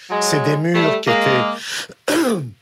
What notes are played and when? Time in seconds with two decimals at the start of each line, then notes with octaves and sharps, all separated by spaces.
0.11 F#3 G#3
0.75 G3 A3
1.08 G#3 A#3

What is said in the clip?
C'est des murs qui étaient,